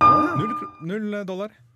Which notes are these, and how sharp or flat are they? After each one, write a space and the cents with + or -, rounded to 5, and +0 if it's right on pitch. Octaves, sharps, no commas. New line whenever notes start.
D6 +45